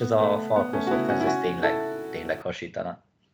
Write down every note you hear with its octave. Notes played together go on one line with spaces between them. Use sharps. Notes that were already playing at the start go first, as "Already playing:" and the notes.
Already playing: B3
A3
B3
A3 C#4
F#4
B3 E4
C#4 F#4
E4
C#4 F#4
E4 A4